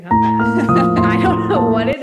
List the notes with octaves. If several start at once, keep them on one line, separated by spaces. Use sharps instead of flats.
A2 A#5
A#3 F6
F3 D#6
A2 C6
A2 C6
A#3 A5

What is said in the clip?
to come back. I don't know what it